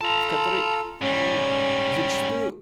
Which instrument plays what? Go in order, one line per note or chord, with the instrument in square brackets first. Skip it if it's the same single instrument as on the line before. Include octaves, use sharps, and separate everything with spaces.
[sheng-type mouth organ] F4 A4 [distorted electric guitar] A5 A#5
[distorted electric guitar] G#2 G3 [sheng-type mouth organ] C#4